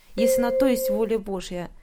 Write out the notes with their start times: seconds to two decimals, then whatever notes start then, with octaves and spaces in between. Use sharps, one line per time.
0.18 C5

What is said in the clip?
если на то есть воля Божья.